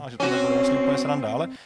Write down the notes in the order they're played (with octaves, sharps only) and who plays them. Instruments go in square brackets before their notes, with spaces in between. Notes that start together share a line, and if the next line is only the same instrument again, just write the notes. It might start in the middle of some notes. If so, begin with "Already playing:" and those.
[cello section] C4 [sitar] C#4 F#4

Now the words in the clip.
a že to nebude vlastně úplně sranda. Ale